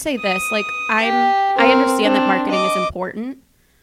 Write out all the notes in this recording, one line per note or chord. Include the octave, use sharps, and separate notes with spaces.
D#6
G4
C4 A#4
C4 D4
D#5 D6